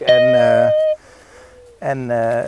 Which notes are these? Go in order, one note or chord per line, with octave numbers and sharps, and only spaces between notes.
D#5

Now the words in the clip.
En, en